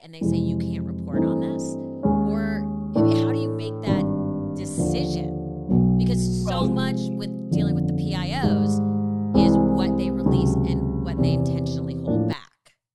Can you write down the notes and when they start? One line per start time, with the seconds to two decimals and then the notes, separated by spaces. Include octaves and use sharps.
0.21 F2 C3 E3 G#3
1.12 G2 E3 A3 C4 D#4
2.03 D#2 D#3 G#3 C#4
2.96 A2 E3 A3 D4
3.87 G#1 G2 D#3
4.78 D#2 D3 F3
5.69 B1 B2 F#3
6.61 C3 F3 G#3 C4
7.51 G1 F2 D3 F3
8.43 G#2 D#3 G3
9.34 C2 C3 E3 G#3 C4
10.26 C#2 C3 D#3 F#3
11.17 E2 C3 D#3
12.07 A2 F3 A#3 D4